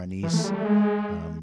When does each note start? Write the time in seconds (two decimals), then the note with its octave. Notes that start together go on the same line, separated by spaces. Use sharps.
0.23 E3
0.34 A3
0.44 G3
0.54 A3
0.65 G#3